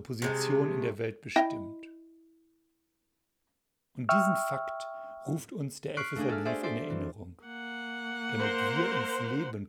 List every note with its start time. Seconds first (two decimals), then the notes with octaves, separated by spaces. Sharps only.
0.22 C3 G#3 A3
1.36 E4 D#5 G5
4.09 E5 G5 C#6 E6 F6
5.97 C#6 F6 F#6 B6 C7 D7
6.16 A3 A#3 D4 G#4
6.28 G#4 A4 E5 F6
6.45 F#4 G#4 C5 D5 E5
6.63 A4 C5 D5 E5
6.90 E3
7.45 A#3 F#5
8.38 A#4 C5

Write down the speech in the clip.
Position in der Welt bestimmt. Und diesen Fakt ruft uns der Epheserbrief in Erinnerung damit wir ins Leben